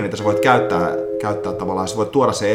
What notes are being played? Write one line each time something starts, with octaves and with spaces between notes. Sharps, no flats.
E4 G#4 C5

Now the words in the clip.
mitä sä voit käyttää, käyttää tavallaan, sä voit tuoda se